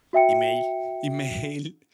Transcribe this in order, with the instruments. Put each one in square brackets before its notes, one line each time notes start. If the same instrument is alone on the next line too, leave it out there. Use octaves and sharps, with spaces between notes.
[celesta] F#4 E5 G5 C#7